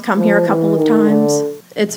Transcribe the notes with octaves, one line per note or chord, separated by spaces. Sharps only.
F3
E3
D#3
D3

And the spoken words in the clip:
come here a couple of times. It's